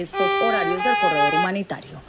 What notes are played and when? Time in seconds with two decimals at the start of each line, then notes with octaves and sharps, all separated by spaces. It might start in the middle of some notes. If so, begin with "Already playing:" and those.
0.15 G4
0.79 G#4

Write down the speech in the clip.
estos horarios del corredor humanitario.